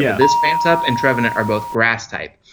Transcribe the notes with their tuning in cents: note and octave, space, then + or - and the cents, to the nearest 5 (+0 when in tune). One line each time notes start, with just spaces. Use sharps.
A#5 +25